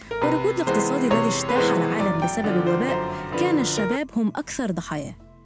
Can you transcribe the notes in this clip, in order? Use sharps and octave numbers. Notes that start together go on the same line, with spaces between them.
A#4
C3 B4
E3 G#3 B3 C5
C3 C#5
B4
E3 G#3 B3 C5
F#2 D5
G5
D3 F3
C5
F#2 C5
D3 F3 B4
A#4